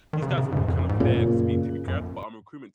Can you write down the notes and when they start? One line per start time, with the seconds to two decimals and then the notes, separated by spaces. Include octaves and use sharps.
0.13 D#3
0.22 C#3
0.30 C3
0.38 C#3
0.52 G#2
0.57 F#2
0.68 F2
0.79 F#2
0.89 G#2
1.00 F#2 A#2 C#3
1.88 F#2